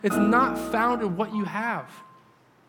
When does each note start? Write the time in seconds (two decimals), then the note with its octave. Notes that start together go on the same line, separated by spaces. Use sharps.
0.10 B1 B2 A3 E4 D#6
1.32 C6